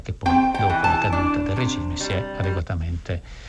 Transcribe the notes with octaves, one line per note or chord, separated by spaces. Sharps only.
C4 G5
G5
E3
A5
D4
C3
G3
G3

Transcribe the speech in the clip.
che poi dopo la caduta del regime si è adeguatamente